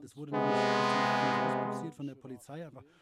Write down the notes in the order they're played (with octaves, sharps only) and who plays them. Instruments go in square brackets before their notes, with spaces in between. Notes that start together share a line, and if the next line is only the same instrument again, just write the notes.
[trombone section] C3 G#3 [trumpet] B3